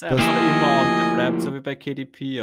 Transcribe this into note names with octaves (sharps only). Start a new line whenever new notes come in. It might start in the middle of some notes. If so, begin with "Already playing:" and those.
D2 F3 A#3 E4 G4 D#5 G#5